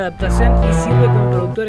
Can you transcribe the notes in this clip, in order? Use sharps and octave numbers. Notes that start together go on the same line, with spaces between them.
A#1
E3
B2